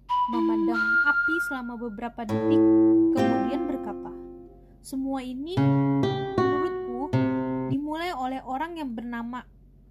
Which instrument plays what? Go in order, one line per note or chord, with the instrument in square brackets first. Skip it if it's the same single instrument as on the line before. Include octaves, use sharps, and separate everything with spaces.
[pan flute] B5
E4
F6
[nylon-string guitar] A2
C4 F4 G4
C#3
G4
F#4
C3